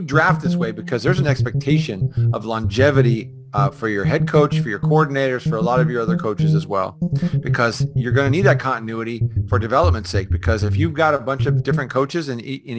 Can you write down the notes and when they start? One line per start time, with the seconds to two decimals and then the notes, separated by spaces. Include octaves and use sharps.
0.13 C#3
0.29 D#3
0.45 F3
1.07 C#3
1.18 C#3
1.28 C3
1.39 A#2
1.54 C#3
1.70 D#3
2.01 C3
2.17 A#2
2.64 G2
2.79 G#2
2.95 C3
3.58 C#3
4.04 D#3
4.20 D#3
4.36 D#3
4.52 D#3
4.83 D#3
5.46 D#3
5.61 F3
5.77 D#3
6.08 F3
6.39 D#3
7.02 F3
7.12 C#3
7.22 F3
7.33 C#3
7.49 C3
7.80 C#3
7.96 C3
8.11 A#2
8.26 A#2
8.42 C3
9.21 A#2
9.36 G2
9.51 G2
9.83 F2
10.14 G2
10.30 F2
10.46 F2
10.62 G2
11.39 A#2
11.48 C#3
11.55 C3
11.71 D#3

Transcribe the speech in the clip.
draft this way because there's an expectation of longevity uh, for your head coach, for your coordinators, for a lot of your other coaches as well, because you're going to need that continuity for development's sake. Because if you've got a bunch of different coaches in, in